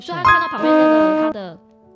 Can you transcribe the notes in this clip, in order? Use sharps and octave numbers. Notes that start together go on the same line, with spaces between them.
C6 D#6 G#6
D#4